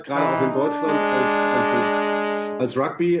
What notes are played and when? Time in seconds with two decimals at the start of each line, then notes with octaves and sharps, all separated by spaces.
0.15 E3 D#4
0.55 D4
0.87 G#3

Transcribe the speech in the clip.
gerade auch in Deutschland, als, als, als Rugby.